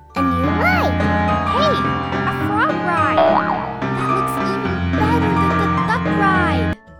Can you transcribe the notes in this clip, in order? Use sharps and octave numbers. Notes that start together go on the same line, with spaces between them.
F2 D6
D3 G#3
F2
D3 G#3
D2 D#6
D6
C3 G3
D6
D2
C3 G3
G#2
F3 G#3
G#2 D#6
F3 G#3
C2
C3 G3
D#6
C2 D6
C3 G3
F2
C3 D#3
F2 A#5
D6
C3 D#3 D6
D6
F2 C6
D#3 G#3
F2